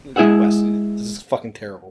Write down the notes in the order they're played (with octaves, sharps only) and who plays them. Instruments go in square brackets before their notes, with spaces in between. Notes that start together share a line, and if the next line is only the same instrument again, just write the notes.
[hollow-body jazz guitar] G#3 E4 G#4 E5 F#5